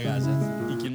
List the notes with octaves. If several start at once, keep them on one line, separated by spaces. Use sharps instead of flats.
C#3 G#3
C3
C#3 E4
G#3
A#2